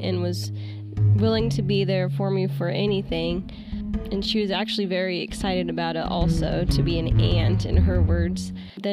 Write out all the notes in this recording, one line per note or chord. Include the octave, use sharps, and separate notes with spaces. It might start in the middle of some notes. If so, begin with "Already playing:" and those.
Already playing: G#2
G#2
F#2
C#3
A3
B3
A3
G#3
G#3
A3
A3
A3
B3
F#3
E3
D#3
C#3
C#3
B2
A2
G#2
F#2
E2
F#2